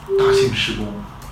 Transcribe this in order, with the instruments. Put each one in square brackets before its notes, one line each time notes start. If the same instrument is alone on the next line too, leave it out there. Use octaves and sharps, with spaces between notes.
[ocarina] G4